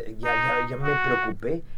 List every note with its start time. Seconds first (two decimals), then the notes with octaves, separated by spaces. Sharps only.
0.24 D#4
0.83 F#4